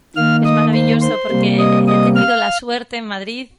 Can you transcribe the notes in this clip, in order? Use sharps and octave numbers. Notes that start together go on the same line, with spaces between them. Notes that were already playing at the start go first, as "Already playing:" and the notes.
D#3 A#3 F5 F6
D#5 D#6
C5 C6
C5 C6
C3 G3 A#3
D#5 D#6
D#5 D#6
F5 F6